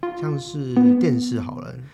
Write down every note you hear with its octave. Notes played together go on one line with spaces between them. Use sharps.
F4
B3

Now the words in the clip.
像是电视好了，